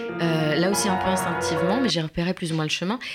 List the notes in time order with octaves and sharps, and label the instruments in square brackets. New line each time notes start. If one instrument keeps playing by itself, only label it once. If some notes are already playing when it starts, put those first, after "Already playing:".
Already playing: [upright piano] A#3
F3
F4
F4
F4
F#2 G#5 B5
F#2 F#5 A#5
F#2 C#5
F#2 C#5
F4 B4
F4 C#5